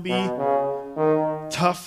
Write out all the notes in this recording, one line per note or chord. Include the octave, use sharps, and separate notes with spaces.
B2
C#3
D#3